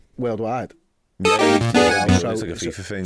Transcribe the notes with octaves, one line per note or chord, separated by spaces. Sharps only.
A4 D#6
A#3 D#4 G4
A#2
B3 D4 G#4
F#5 G#5
F#2 B3